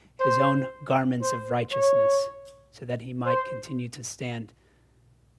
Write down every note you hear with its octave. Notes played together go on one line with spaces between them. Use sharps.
C5
C5
C#5
C5